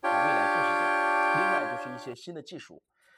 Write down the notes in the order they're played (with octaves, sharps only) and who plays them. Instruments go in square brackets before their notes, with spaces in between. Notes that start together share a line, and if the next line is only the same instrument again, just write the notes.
[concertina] D4 F4 G4 C#5 G5